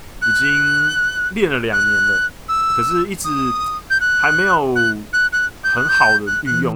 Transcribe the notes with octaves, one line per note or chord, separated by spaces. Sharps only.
F#6
F#6
E6
D#6
G6
F#6
F#6
F#6
F#6
G6
F#6
G6
F#6
F#6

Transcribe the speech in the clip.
已经练了两年了，可是一直还没有很好的运用。